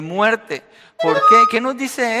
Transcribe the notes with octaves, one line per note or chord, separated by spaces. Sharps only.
E5
A4
C#5
D#6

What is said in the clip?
muerte. ¿Por qué? ¿Qué nos dice